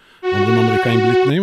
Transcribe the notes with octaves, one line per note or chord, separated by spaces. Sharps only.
F#4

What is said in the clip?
אומרים האמריקאים בלי תנאים?